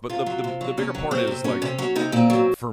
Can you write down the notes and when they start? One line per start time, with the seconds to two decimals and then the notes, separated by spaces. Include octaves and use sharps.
0.09 C3 F4
0.26 F#3
0.44 C3
0.61 F#3
0.77 C3 C#4
0.95 F#3
1.11 F#3 C4
1.27 C3
1.44 F#3 C#4
1.62 C3 C#4
1.78 F#3 C#4
1.96 C3 D#4
2.12 A#2 C4
2.30 F#3